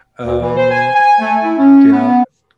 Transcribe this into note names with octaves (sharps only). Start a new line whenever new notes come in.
D2
E3
C5
G#5
G#5
A3
E4
C#4
B3